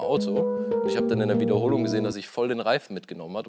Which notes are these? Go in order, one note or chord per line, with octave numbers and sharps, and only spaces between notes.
B4
G#3
B4
A3
A#4
G4
A#3
A#2
A#3
A#2
E4
D#4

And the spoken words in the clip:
Auto. Und ich habe dann in der Wiederholung gesehen, dass ich voll den Reifen mitgenommen hat